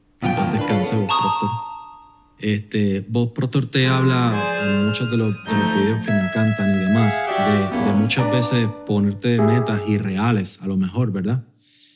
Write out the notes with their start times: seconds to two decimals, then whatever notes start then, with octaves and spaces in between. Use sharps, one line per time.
0.23 C#2 B2 F4 F#4 G5
0.36 D#2 A2 F3 B3 A#4 A5
0.57 C#2 D4 B4
0.69 C#4 F4 G#4 A4
0.84 B3
1.09 A5 A#5 C#6 D#6
3.80 F3 G#3
4.31 G#4 C5 D5 G#5
4.61 F6
5.09 D#6
5.46 D2 F3 A3 D#4 G6
6.06 E5 G#6
6.96 G#4 F5 F#5
7.27 F#4 G4 D5 E5 G5
7.72 E2 A#3 B3 C#4
8.19 D4 B4 D5 A#5
9.38 G4 G#4 E5